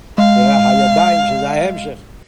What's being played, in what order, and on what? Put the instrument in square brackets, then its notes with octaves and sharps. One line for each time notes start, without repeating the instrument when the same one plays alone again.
[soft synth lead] G#3 [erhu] F5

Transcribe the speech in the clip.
הידיים, שזה ההמשך.